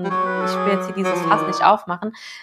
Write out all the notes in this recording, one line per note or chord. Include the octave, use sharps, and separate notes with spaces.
G3
F#3 C#5
B4
A4
G4
G#4
F#3
F3
E3 C#5
D#3 D5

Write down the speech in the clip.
Und ich will jetzt hier dieses Fass nicht aufmachen.